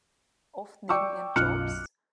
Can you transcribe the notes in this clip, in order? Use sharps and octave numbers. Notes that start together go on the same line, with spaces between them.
D5 G5 C#6 D6 E6
B1 F#2 F4 F6 F#6 C#7